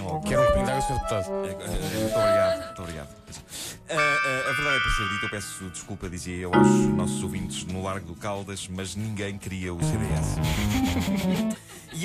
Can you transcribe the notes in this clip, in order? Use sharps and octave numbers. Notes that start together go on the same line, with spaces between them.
D#3
G#3
D5
G3
G#5
E5
G3
F2
D#3
A2
E5
D6 F6 G6 A6 C#7 D7
C#7
D#6 F#6 C7
F6 F#6 B6 C#7 E7 G7
F7
C#3 G#3 A#3 D#4 F4 F#4
D#3
A2
D#2
G1
D#2
G#2
C4
F2
G3
F#3
A3